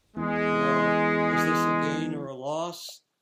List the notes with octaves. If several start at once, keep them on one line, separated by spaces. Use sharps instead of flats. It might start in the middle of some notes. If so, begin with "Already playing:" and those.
E2 G#3